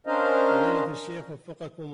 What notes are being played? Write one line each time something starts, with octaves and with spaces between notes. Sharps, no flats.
C#4 D4 A#4 C5 D#5 F5